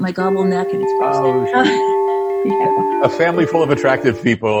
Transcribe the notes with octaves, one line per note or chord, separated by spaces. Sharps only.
G4
F5
G4
A5
G4
F5
G4
A5
G4
F5
G4
A5
D4
F4
D5
A4
D4
F4
D5